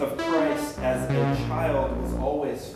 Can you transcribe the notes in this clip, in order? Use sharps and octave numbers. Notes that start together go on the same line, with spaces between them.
E4
D4
C2
C#3
A#1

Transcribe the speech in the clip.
of Christ as a child was always